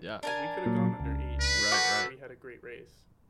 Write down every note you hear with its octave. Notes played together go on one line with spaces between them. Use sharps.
D4 A#4 G#5
A#2 F#3
C#2 C#3
B4
F#4 A4 D6 G6